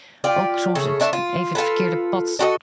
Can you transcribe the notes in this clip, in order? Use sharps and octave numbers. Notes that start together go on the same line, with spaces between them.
F4 G4 D5
C#3 A3
A3 D4 E5
F4
F4 A4 B4
D4 F#4 A4 D#5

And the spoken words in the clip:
ook soms het, even het verkeerde pad